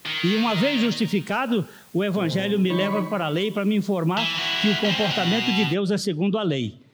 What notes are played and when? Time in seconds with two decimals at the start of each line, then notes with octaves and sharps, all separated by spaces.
0.06 D#3
2.16 A#2 G#3 C4
2.70 D#3 G3 D#4 C#5 B5 C#6
4.17 E3
4.38 E4 F#4
4.85 C4 C#4
5.11 B2 F#5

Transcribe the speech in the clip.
E uma vez justificado, o Evangelho me leva para a lei para me informar que o comportamento de Deus é segundo a lei.